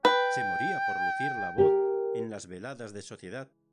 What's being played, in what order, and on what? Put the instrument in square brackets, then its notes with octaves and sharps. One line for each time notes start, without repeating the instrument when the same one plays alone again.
[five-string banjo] B4 [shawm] G5
[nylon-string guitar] G4 A#4